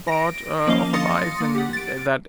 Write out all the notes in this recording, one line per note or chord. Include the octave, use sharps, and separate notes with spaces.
A#6 D7
F3 A#3 C#4 D#5 F5
C6 D#6 A6 A#6 C#7
A#3
G4 F#5
A6 D7